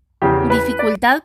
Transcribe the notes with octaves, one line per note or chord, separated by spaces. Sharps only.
E2 C#3 E3 G4
B4
D5